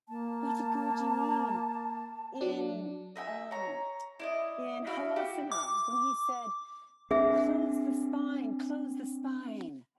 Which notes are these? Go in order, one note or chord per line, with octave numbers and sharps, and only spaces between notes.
A#3 A5
F#3 D4
D#5 E5 G5 G#5
C#5 A#5
E4 D5 D#5
E4 F#4 F5
F#4 G4
D6
C4 D4 G#4 E5